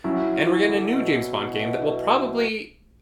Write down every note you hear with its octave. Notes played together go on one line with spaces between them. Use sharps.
F#3 C#4 E4
E3
D3
B2